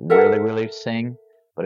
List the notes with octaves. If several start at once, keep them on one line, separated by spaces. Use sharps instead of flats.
A4 A#4 E5 F#5